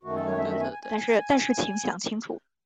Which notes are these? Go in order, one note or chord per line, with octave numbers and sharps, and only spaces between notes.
F#2 D#3 A3 F#4
A4
C#5
E5
E5
G#5
G#5
G#5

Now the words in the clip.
嗯、对对对但是但是请想清楚，